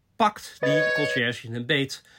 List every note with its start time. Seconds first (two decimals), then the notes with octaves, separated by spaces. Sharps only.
0.63 B4 C#5 D#5 A6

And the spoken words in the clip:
pakt die conciërge een beet.